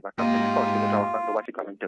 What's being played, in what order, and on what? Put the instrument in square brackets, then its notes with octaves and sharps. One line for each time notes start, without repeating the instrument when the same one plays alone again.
[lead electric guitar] G#2 D#5 [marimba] A#3 [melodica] F4 [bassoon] G4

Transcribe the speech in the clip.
bastante mejor. Sigo trabajando básicamente